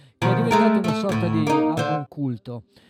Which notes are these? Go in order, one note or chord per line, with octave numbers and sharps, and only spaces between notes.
B2 D#3 F3
G#3 A3 A#4
A3 A4
D2 A2
A#3 D#4
D3 C5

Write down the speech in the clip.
che è diventato una sorta di album culto.